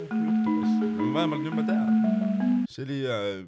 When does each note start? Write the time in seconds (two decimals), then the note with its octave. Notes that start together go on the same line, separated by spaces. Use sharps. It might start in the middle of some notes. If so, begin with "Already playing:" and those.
Already playing: G#4
0.11 A3
0.28 A3
0.46 D#4
0.63 A3
0.81 G#4
1.00 D#4
1.17 D#4
1.35 D#4
1.52 A3
1.69 A3
1.88 A3
2.04 G3
2.22 G3
2.40 B3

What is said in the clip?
juhtub asju, no vähemalt nüüd ma tean. See oli äh,